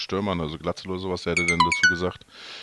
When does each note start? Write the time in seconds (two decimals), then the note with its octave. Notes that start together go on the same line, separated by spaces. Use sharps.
1.37 C#7
1.48 C7
1.60 B5
1.72 C#7
1.83 F#6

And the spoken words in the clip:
Stürmern, also Glatzel oder sowas, der hätte dann dazu gesagt,